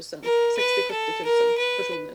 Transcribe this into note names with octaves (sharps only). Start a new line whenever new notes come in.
A#4
B4
A4
A#4
B4